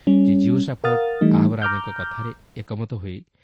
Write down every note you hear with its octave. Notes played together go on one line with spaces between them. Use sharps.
G3 C#4
A#4 F5 F#5 D#6 F6 A6
E3 G3 A3 D#4
A#5 D6 F6 G6